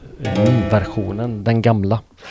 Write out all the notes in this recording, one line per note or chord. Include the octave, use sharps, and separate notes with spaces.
C3
G#2
E3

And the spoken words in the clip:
Mm. eh, versionen, den gamla.